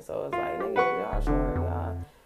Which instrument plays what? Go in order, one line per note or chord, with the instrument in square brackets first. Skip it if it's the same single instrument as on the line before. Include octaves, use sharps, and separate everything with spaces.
[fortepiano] F4
[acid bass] G4
[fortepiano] B4 F#5 C#6
[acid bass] D1
[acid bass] F1 [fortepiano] D3
[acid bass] F2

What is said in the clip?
So it's like, nigga, y'all sure y'all?